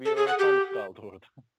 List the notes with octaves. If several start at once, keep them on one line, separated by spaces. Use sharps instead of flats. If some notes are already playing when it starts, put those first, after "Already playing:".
A4
G#4
F#5
G4